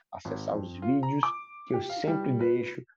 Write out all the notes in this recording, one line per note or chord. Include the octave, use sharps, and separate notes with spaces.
G#1
F2
F4
A#5
D6
G4
F5
G3
B4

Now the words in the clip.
Acessar os vídeos que eu sempre deixo